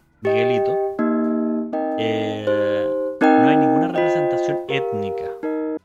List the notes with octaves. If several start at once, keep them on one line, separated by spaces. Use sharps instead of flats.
G4 D#5 G5
A#3 D#4 G4 D#5
C4 D#4 A#4 D#5 G5
D#4 G4 C5
C4 D#4 A#4 D#5 G5
F4 C5 D#5 G5
G4 A#4 F5
D#4 A#4 D#5